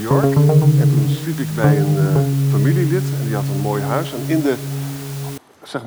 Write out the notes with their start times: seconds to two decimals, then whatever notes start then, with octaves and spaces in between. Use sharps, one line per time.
0.11 C#3
0.23 C#3
0.36 D3
0.49 D#3
0.62 D#3
1.64 D3
2.15 C#3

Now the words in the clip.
York. En toen sliep ik bij een eh, familielid. En die had een mooi huis. En in de, zeg